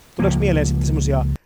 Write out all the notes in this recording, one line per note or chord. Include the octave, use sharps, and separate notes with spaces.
C#2 F3 A#3